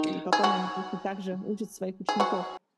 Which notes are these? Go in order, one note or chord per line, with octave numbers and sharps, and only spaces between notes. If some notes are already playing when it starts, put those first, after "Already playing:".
Already playing: D#3 D#4
G#4
F#3 F#4
G#4
F#3 F#4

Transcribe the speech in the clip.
И потом они также учат своих учеников